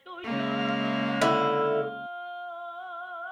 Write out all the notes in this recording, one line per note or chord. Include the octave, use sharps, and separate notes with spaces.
C#3 G#3 A#3
D3 E4